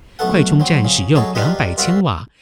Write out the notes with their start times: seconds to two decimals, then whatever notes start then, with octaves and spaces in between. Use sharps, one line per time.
0.19 B1 A3 B3 A4 F#5
0.60 F#3 C4
0.85 C#3
1.15 F#3 D#4 G#4 A4 C#5
1.35 D4 D#4 F4 G4 B4 D#5
1.78 C2 F4 F#4 E5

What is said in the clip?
快充站使用两百千瓦